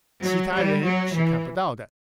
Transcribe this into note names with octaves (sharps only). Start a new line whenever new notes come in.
F#3
G3
F#3
E3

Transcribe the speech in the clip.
其他人是看不到的。